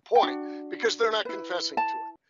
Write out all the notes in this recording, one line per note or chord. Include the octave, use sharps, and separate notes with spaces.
G5
D4 F#4
E4 B4
A5